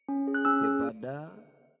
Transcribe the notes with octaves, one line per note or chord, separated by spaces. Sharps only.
C#4
G#4
F#6
C#4 E6
G#4